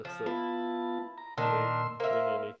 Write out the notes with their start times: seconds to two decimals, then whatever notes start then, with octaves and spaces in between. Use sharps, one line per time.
0.05 F3
0.26 B3 E4 F4 A5
1.18 A#5
1.38 A#2 D#3 D4 C6 E6
2.00 A#3 C5 E5 F5